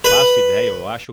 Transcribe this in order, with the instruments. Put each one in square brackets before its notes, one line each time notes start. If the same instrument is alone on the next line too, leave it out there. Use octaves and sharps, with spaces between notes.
[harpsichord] B4